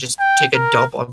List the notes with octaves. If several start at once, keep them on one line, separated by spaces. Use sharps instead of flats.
G5
A#4